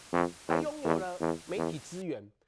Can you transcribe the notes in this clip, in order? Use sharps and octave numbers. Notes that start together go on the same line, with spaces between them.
F2
E2
E2
E2
E2